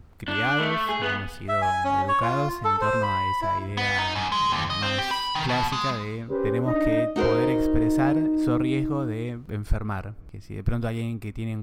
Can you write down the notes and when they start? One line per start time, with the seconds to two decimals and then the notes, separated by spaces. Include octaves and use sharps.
0.28 D4
0.59 A3
0.89 G#4
1.02 B3
1.48 E5
1.62 G#5
1.84 C#4
2.08 C#5
2.22 F4
2.64 A4
2.81 C5
3.03 B5
3.42 E4
3.77 B3
3.99 D#4
4.15 F#2
4.32 G#3
4.52 D#2
4.70 D#5
4.82 C4
4.98 G4
5.11 B5
5.35 D#3
5.49 B2
5.72 G#3
6.30 C#4 G4 B4 C5
6.65 D4 D#4 D#5
7.16 D#4 F#4 A#4 C5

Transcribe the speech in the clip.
criados y hemos sido educados en torno a esa idea eh, más clásica de tenemos que poder expresar su riesgo de enfermar, que si de pronto alguien que tiene un